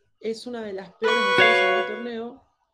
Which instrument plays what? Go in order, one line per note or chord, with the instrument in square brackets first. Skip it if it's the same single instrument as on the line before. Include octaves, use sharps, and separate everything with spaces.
[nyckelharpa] B4 C#6
[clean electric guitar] F#4 C#5 F5